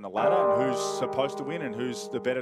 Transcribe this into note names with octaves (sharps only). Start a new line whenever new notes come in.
D#3 G3 G#3